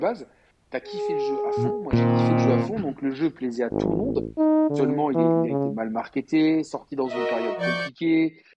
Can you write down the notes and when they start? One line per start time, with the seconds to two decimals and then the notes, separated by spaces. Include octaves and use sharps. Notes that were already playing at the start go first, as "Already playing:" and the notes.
0.85 G#4
1.93 A#2 D#3 C4
3.71 G#1
4.02 A1
4.38 D#4
4.69 D3
5.15 E3
5.49 C#3
7.10 F#4 A#4 D#5 E5
7.57 F3 D5 C#6 G6